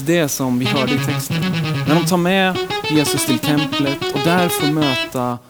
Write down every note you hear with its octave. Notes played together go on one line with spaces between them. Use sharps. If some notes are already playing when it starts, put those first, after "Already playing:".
G#3
A3
B3
C#3
C#3
E3
F#3
E3
D#3
C#3
E3
F#4
G#4
A4
A4
F#4
E4
D#4
C#4
C#4
D#4
E4
F#4
G#4
A4
G#4
G#4
F#4
E4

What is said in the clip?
det som vi hörde i texten. När de tar med Jesus till templet och där får möta